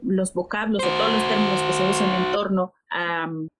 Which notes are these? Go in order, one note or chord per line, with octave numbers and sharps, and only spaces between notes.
F#4 C5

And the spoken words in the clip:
los vocablos o todos los términos que se usan en torno a,